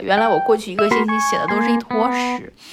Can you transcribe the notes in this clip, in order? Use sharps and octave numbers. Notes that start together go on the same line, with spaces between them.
G5
E5
A#3 F#4 A#4 B5 C6
G#5 C#6
A#3 G#5 C6
B3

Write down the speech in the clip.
原来我过去一个星期写的都是一坨屎